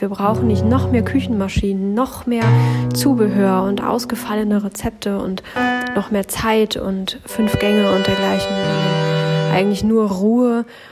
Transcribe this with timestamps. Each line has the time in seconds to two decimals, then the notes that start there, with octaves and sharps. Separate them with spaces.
0.23 F#2 B2 F#3
2.41 B2 D#4 A#4
5.56 B3
7.30 G3 B4
8.64 D#3